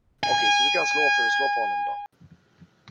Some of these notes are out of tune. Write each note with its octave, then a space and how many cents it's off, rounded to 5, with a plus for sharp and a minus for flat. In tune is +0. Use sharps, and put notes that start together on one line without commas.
G#5 -25